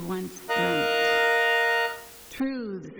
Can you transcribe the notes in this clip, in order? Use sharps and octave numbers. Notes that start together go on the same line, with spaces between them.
A#4 D#5 F5 A#5 F#6